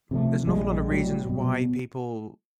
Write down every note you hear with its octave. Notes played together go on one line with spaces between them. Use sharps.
C3 F3 F#3 A3
A#1 G3 G#3
A2 F#3 G3
B2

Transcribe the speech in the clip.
there's an awful lot of reasons why people